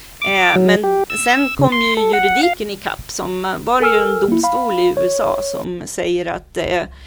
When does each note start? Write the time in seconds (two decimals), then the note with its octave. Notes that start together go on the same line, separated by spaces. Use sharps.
0.22 D6
0.56 F#3
0.84 G4
1.10 E6
1.59 C#3
1.72 C6
1.97 A4
2.13 F#5
2.43 F5
3.80 A4 A#4 G#5 E6 F6
4.28 A#3 E4
4.44 F5 B5
4.97 C#5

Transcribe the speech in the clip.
Eh, men sen kom ju juridiken i kapp som var ju en domstol i USA som säger att eh,